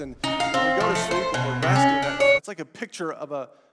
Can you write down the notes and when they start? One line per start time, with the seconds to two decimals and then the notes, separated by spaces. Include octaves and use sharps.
0.24 D#4
0.40 F5
0.54 C4
0.80 F3
0.95 A3
1.11 C5
1.34 B2
1.63 C3
1.76 C#4
2.02 D4
2.20 C#5